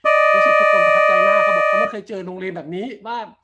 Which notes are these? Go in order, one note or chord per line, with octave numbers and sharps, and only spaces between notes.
D5 D#5